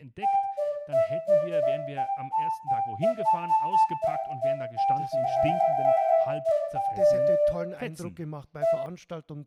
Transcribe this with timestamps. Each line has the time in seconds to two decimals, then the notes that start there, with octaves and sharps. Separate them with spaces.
0.23 G5
0.58 D5
0.93 E5
1.28 D5
1.52 D5
1.63 E5
1.97 G5
2.32 A5
2.68 G5
3.02 E5
3.25 A5
3.49 A5
3.72 A5
4.02 E5
4.07 G5
4.42 E5
4.77 G5
5.12 E5
5.24 G5
5.37 E5
5.49 G5
5.61 E5
5.73 G5
5.85 E5
5.97 G5
6.09 E5
6.46 E5
6.51 D5
6.76 G5
6.99 D5
8.62 E5